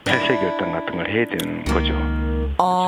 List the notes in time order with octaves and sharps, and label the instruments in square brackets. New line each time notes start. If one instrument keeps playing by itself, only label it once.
[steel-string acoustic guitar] D4 E4
[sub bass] C#2 [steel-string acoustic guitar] D#3 A#3